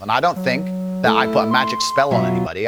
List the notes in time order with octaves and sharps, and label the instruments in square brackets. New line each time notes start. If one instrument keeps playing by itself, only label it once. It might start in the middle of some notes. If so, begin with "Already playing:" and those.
[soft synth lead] F#3
[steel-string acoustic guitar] A3 E4 [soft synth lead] A4
[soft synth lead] C6
[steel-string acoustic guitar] B2 F#3 F4 [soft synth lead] E5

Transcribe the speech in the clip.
And I don't think that I put a magic spell on anybody.